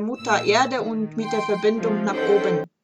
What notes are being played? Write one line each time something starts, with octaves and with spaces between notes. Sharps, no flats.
A#2 E6
D#3
G5 C6
C3 F3 G#3 A#3
C#4 D#4 A4 C5 F#5 G5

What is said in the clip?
Mutter Erde und mit der Verbindung nach oben.